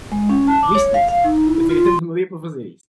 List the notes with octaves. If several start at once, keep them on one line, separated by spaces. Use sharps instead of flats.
G#3
C#4
A5
D6
C#5
F5
F5
D#4
E4
F4
C6